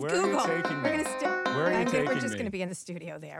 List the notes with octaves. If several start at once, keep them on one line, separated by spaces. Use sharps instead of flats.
C4
F#4
C4
D#4
C4
F#4
C4
D#4
C4
F#4